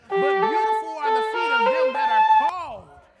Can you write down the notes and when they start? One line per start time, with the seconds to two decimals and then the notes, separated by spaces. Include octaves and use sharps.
0.11 G4
0.42 A4
1.04 A4
1.36 A#4
1.66 C5
1.98 A5